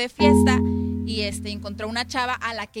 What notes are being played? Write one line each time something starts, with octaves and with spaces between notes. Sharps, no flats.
F2 G#3 B3 G#4 A#5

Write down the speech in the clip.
de fiesta y este encontró una chava a la que